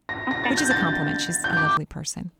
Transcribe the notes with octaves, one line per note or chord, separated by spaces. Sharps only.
A#6
A#6
A6
G6
A6
G6
D6